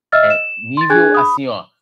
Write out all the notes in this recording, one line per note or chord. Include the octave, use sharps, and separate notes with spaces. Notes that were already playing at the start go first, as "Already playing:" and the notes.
D#5 E5 E6 F6 A6
E7
C6 A6
D4 G#4 G#5 F#6 G#6
B5 D#6